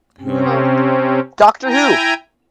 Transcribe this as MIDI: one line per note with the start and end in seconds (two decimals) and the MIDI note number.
0.21 1.20 48
0.21 1.20 60
0.21 1.20 61
1.65 2.14 64
1.65 2.14 79
1.65 2.14 80
1.65 2.14 82